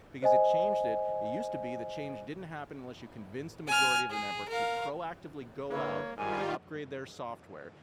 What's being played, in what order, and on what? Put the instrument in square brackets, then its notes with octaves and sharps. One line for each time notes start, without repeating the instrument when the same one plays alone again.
[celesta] C5 D#5 G#5
[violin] G#5 F6
G#4
A#4 F5
[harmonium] D3 E4 B4 [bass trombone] A#3 [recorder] C#5
[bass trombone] G#2 [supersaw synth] D#3 G3 F4 [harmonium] A#4 D5 [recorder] G#5